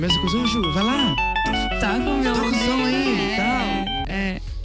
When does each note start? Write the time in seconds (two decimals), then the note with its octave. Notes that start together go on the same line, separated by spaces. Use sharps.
0.10 C#3 B5
0.27 C#6
0.37 E3 A3
0.45 D6
0.64 F#3 C#6
0.81 C#6
0.91 A3 C#4 E4
0.99 B5
1.17 F#3 A5
1.36 A5
1.44 A3 C#4 E4
1.53 F#5
1.71 F#3 E5
1.89 F#4
1.98 B3 E4
2.07 G4
2.25 F#3 A4
2.43 B4
2.52 B3 C#5
2.57 E4 B4
2.79 D3 A4
2.92 F#4
3.05 F#3 C#4 E4 G4
3.19 G4
3.33 D3 F#5
3.59 F#3 C#4 E4 G5
3.86 C#3 G5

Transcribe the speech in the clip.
mesma coisa, ô Ju, vai lá. Tá com violãozinho, som aí, né? tal. É, é,